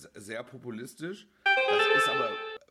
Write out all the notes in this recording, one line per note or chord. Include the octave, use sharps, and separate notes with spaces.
G5
C5
G#4
A4
A4